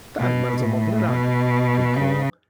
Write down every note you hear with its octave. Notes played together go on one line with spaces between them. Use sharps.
B2
A2
B2
C#3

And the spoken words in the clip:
Tak, bardzo mądre rady, tylko